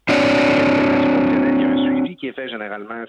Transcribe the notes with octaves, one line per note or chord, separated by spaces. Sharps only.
C4 D4 F#4 C#5 D5